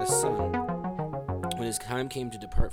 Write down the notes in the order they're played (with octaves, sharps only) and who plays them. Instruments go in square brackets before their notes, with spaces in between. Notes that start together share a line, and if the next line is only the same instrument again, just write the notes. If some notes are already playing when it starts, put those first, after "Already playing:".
Already playing: [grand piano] F#4
[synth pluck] C#3 [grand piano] A#4
[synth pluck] D#3 [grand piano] G#4
[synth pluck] F2
B3
F3
F#3
D#3
C#3
F#2
[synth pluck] F3 [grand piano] F#5